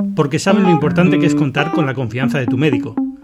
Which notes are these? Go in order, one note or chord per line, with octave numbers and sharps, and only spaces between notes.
A3
G#4
F2
D3
G4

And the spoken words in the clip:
porque saben lo importante que es contar con la confianza de tu médico.